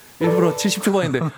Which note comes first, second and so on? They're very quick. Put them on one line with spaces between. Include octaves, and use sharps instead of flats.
B4 A4 D5